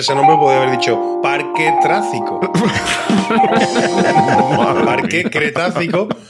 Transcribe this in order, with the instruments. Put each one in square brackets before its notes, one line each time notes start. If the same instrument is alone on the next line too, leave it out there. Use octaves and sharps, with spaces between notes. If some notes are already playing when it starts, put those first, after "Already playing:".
[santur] G3 [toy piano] A#5
[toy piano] G#5
G5
G#5
[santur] D4 F4
G3
D4 F4
[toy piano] A#5
G#5
[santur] A#3 [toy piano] G5
[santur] D#4 G4
A#3
D#4 G4
[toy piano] G5
[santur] F3 [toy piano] F5
[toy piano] F5
[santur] A#3 D#4 G4
[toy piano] F5
G5
F5
[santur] F3 [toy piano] G#5
[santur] A#3 D#4 G4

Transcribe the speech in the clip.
ese nombre, podía haber dicho Parque Tráfico. Parque Cretácico,